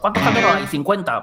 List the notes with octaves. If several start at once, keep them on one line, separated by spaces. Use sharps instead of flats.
F#2
C#3
G#2
G3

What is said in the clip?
¿Cuántos calderos hay? 50.